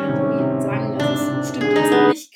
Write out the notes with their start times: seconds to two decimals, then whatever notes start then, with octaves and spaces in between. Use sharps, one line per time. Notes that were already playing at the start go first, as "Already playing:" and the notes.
Already playing: D#3 G3 C#4
0.08 C3
0.40 C3
0.70 C3
1.00 C3 D4
1.30 C3
1.61 D3 G#4
1.76 D#4
1.91 D3 B3